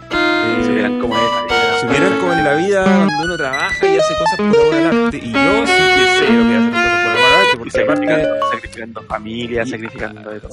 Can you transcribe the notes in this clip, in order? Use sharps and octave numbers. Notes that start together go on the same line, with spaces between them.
D#4 F4
B3
D5 B5
A#4 F#5
C#4 A4
G5
G3
G#5
F#6
B6
G4
D#5
A5
G#3
A#4
E4
A#3
C#4
F#4
A#3
F4
B4
C5
D4
D#5
C#5
C#6